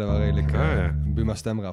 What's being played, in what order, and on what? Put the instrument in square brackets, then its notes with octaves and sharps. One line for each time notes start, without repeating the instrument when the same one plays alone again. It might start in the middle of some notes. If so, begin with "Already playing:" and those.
[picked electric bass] D2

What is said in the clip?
er wel redelijk... Ah, ja. Buma Stemra